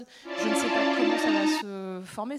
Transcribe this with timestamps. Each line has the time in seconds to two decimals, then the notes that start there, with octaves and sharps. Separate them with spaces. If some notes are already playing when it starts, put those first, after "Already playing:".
0.21 C#4 E4 F4 D5 A5
0.94 D#4 A5 A#5